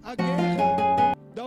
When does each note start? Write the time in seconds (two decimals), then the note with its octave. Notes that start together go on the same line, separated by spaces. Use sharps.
0.18 F3 F#4 F#5
0.38 F4 F5
0.58 F#2 G#4 G#5
0.78 G#4 G#5
0.97 B3 G#4 G#5